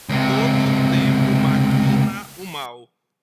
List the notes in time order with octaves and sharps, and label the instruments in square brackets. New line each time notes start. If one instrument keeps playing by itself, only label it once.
[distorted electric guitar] C#2 C3